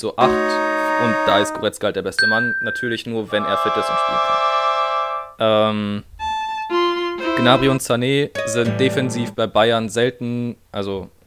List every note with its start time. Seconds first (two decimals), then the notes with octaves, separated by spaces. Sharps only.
0.21 A3 D#4 F#4 C#5 A#5 C6
2.19 G6
3.31 C5 D5 E5 G#5 D6
6.20 A5
6.70 F4 C6
7.18 E4 C5
8.35 C#5 D#5
8.65 A2 E3 G3